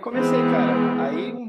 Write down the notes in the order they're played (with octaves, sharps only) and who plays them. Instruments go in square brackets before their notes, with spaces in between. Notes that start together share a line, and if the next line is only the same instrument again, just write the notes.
[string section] E3 G#3 B3 C4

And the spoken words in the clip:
comecei, cara. Aí um